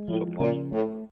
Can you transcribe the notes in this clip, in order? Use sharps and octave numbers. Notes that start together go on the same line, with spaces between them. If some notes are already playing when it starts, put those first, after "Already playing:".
Already playing: G#3
A2 F3
A#2 C#3
A2 A3